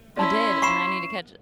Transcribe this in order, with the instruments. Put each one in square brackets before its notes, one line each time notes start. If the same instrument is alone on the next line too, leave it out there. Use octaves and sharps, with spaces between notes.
[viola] C#4 E4 [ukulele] D5 A5 [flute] C6
[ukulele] B5 [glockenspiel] C#6 C7 E7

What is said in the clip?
You did, and I need to catch.